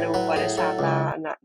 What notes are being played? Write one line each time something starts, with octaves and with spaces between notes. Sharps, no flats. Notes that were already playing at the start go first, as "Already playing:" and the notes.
Already playing: A2
F#3 B4
A2 G#4
F#3 A4
C#2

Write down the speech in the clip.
nebo 50. na,